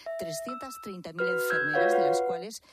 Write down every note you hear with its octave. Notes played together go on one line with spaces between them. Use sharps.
E5
E6
F#4 B4 F6
E6 G6 G#6
F4 F#4 B4 C#5 F5 F#5
B4 F#5